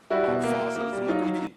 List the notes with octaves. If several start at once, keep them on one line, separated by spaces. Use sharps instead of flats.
G3 E4 F#4
B2
A#3
A#3
A#3
G3
F#3 D#4 F4
F#3